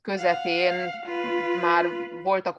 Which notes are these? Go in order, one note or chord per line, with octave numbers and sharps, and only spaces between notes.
F5 F#5
F4 B4